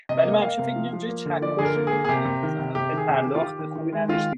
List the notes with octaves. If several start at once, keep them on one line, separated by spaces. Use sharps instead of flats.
C3 D#5
A#3
A#3 F5
C3
F3
F3
A#3
D3
F3 D5
D3 G#4
A#4
A#3
G#4
A#3
G#4
C3 G4
C3
D#3
C3
C3 G4
D#3
G#4
C3 G#4
G4
D#3
F4
D#3 G4
D#3
D#3
G#3
D#3 F4